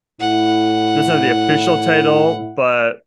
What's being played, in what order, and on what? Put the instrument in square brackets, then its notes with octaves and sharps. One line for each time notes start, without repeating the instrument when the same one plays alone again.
[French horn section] A2 E4 [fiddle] F#5